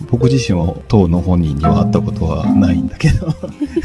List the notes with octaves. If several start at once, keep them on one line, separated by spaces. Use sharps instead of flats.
A#4
A#2 F#3 G#3 F5 E6
G#3 B3 C4